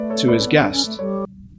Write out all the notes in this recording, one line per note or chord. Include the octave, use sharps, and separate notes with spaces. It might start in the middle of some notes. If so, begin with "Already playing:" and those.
Already playing: A3 B4 D5
A4 C#5
B4 D5
C#4
B3
D4
C#4
A3
G3 A4 C#5